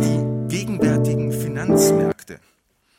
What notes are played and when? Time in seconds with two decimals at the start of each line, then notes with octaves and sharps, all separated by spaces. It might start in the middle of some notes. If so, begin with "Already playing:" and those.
Already playing: B2 A3 D4 A4
0.79 B2 A3 D4 A4
1.68 E3 A3 D4 G4